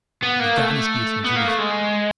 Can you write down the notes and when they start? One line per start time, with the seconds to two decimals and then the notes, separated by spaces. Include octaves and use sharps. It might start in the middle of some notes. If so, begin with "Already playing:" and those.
0.23 B3
0.40 A#3
0.57 A3
1.25 B3
1.36 A#3
1.48 A3
1.59 G#3